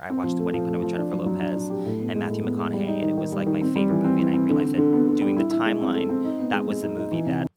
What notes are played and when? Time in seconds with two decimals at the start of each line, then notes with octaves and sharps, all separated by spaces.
0.10 C4
0.24 F3
0.39 A3
0.54 F3
0.68 A3
0.83 F3
0.98 D4
1.13 F#3
1.26 F#3
1.42 D4
1.55 D4
1.70 G4
1.85 A2
2.00 B3
2.15 G#3
2.29 A2
2.43 B3
2.58 G#3
2.73 G3
2.87 D#4
3.02 D#3
3.18 D#3
3.32 G3
3.46 D#3
3.61 C4
3.76 G3
3.90 E3
4.05 C4
4.19 E3
4.34 C4
4.49 D3
4.63 D3
4.78 D3
4.93 B3
5.08 D3
5.21 G3
5.37 E4
5.51 E4
5.66 G#3
5.81 C4
5.95 A4
6.09 C4
6.24 D#4
6.39 B3
6.53 G#3
6.68 G#3
6.82 D#4
6.98 D#4
7.12 E3
7.26 C3